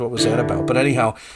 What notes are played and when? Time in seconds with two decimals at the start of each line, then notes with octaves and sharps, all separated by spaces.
0.17 D3 E3 G3